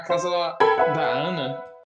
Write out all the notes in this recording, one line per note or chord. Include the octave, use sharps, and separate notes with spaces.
C5
A4 A#4 G5 B5 G#6
B4 E5 F#5